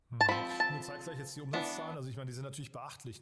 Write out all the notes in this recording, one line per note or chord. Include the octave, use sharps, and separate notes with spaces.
A5
F3 C4 B5
A5
E3 B3 D4